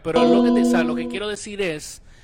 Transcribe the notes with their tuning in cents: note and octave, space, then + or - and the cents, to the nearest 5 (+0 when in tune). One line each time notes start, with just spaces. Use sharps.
B3 -35 F4 -40 B4 +15